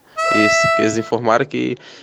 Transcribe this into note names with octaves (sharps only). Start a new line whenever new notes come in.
E5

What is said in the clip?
Isso, que eles informaram que.